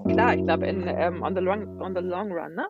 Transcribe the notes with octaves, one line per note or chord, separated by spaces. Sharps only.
F#2 E4 E5